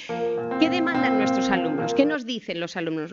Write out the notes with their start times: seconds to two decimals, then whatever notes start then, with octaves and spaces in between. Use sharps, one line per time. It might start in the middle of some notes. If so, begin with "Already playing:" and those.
0.09 F3 A#3
0.37 A#2
0.51 C4
0.66 A#2
0.94 A#2 C4
1.21 A#2
1.51 F3
1.78 A#2 A#3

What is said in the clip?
¿Qué demandan nuestros alumnos? ¿Qué nos dicen los alumnos?